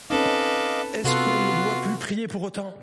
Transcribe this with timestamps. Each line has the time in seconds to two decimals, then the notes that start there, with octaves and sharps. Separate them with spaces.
0.10 C4 C#4 D#4 A4 B4 D#5 F5 D6
1.04 C3 B3 F4 F#4 A4 F#5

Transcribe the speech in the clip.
Est-ce qu'on ne doit plus prier pour autant?